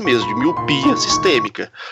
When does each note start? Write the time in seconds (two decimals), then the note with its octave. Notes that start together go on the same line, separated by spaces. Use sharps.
0.05 A#2 C#6
0.22 B5
0.31 D#4
0.40 B5
0.57 A#2 C6
0.83 D#4 C#6
1.10 D#3 C#6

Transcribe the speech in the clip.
mesmo, de miopia sistêmica.